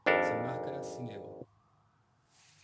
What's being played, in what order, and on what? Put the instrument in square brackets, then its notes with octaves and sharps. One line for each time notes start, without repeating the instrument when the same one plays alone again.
[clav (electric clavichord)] G#1 F2 D4 A4 A#4